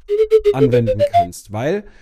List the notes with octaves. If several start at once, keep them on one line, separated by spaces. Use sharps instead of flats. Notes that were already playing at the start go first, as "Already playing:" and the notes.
G#4
A4
A4
G#4
A4
B4
C5
D5
F5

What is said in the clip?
anwenden kannst, weil